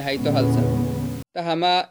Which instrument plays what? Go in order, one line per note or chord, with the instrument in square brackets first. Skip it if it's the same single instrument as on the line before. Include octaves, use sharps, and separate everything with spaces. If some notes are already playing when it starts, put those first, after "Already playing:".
[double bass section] E2 A#2 D3 G#3 B3 C#4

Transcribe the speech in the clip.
hayto halsa tahama